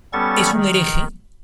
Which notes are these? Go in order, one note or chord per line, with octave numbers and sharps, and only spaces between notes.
G3 B3 C#4 A4 C#6 A6
D#3